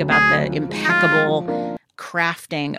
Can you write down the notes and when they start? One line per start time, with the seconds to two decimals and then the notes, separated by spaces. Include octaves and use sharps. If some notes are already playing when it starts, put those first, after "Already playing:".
Already playing: D2 D3 F#3
0.10 D2 G#4
0.30 D3 F#3
0.49 F3
0.69 G#3 D#4
0.85 D#4
0.89 F3 F4
1.09 G#3 D#4
1.28 F3
1.48 A#3 D4 F4 A#4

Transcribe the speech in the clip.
about the impeccable crafting